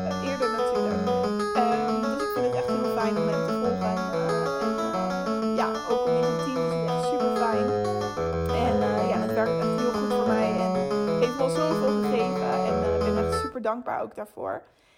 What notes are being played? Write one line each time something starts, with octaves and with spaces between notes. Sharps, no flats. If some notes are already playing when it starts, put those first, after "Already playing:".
Already playing: F#2
D4
D4
A4
B3
G#3
F#2
B3
G#3
G#4
A3
D3
A3
C#4
G#4
B2
B2
A3
A3
G#3
E3
C#4
A3
F#2
F#3
C#4
E3
G#4
C#4
A3
E4
F#3
C#4
A3
A3
A3
D4
B3
E3
D4
D4
E3
E3
B3
B3
A3
G#4
G#2
G#2
F#4
D4
E2
E2
B3
G#2
D3
F#3
A2
A2
E3
A3
D4
G#3
B3
A2
F#3
F#3
C#3
G#3
E3
D4
E3
D4
G#3
G#3
D3
F#3
D3
F#3
E2
E2
G#3
E2
A4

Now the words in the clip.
eerder natuurlijk. Um, dus ik vind het echt heel fijn om hem te volgen. En, uh, en uh, ja, ook om in zijn team te zitten, echt super fijn. En uh, ja, dat werkt echt heel goed voor mij en heeft me al zoveel gegeven. En ik ben echt super dankbaar ook daarvoor.